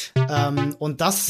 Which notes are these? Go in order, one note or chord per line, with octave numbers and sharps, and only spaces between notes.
C3
A#2
A#2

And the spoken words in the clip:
Ähm, und das.